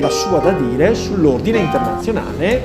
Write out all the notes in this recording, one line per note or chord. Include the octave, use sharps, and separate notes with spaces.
G4 A#4 D#5 G5
F#4 G#4
F4 D#5 F#5 G5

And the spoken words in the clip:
la sua da dire sull'ordine internazionale